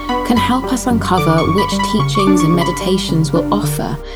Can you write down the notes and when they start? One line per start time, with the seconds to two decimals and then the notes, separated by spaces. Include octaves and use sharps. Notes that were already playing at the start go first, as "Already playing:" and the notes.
Already playing: D4 C#6
0.09 B3 B5
0.36 F#2 B5
0.63 G3
0.91 F#2
1.17 D3 D6
1.38 C#6
1.45 F#2
1.58 B5
1.72 G3
1.79 B5
1.99 C#3 C#6
2.15 C#6
2.19 D6
2.27 D4
2.40 C#6
2.54 C#3
2.61 B5
2.81 G3
3.09 C#3
3.35 D4
3.63 D3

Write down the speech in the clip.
can help us uncover which teachings and meditations will offer